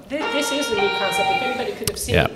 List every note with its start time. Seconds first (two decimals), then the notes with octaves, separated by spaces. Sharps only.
0.20 A#4
0.79 G5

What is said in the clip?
Thi- This is a new concept. If anybody could have seen Yeah.